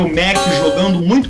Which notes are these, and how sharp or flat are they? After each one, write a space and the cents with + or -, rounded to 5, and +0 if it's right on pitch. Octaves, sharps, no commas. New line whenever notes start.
C#4 +0 G4 +5 G5 +0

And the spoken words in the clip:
o Mac jogando muito